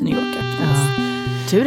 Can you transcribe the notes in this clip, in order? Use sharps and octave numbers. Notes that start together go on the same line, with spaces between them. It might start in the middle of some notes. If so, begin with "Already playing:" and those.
Already playing: D4
B3 G4
B2
B2
B3
B2